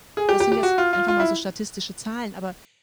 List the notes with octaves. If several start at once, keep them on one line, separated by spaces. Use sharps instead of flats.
G#4
G4
G4
G4
F#4
F4
F4
F4
E4